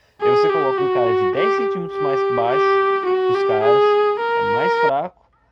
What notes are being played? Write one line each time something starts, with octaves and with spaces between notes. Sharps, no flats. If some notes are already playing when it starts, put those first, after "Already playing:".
G#4
G4
F#4
G4
G4
G4
F#4
G4
G#4
A#4